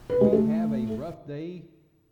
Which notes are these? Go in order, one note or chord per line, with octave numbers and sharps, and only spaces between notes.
B4
G#3
A3